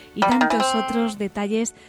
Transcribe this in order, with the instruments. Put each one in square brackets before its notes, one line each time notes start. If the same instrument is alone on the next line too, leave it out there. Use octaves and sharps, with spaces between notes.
[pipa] G3
A#3
D#3
E3
C4